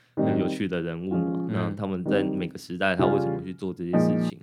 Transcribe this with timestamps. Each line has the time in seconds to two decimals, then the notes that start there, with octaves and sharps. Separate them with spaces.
0.17 D#3 G3 C4 D#4
1.11 F3 G#3 C#4 F4
2.05 D#3 G3 C4 D#4
2.99 C#3 G3 C#4 F4
3.93 A#2 F3 G#3 D#4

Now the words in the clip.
很有趣的人物嘛，那、嗯、他们在每个时代，他为什么去做这些事情？